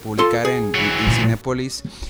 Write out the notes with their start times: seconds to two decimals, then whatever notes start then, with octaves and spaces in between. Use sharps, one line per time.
0.18 F4 A4 C6
0.45 G#4
0.75 E3 F#3
1.07 A#2